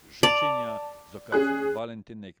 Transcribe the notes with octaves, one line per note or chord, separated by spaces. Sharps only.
D5 A5 F7
C#4 G#4 F#6